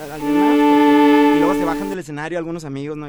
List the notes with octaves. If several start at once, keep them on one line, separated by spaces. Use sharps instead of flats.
D4 A4